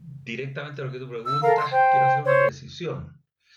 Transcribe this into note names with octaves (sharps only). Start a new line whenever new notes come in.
E6
A4 A#4 F5 A#5
C6
C5 G5
C5 C#5